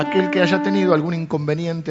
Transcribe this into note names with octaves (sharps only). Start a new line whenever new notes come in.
D4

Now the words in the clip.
aquel que haya tenido algún inconveniente,